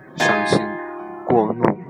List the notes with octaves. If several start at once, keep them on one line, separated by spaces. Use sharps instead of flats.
D#4 F4 G4 G5 G#5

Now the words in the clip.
伤心，过怒